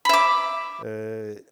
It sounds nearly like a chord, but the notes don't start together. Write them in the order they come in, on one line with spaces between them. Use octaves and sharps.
B5 E5 D6